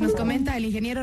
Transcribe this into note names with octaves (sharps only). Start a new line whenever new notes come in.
D#4
A4
F#3
E3
C#4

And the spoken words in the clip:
nos comenta el ingeniero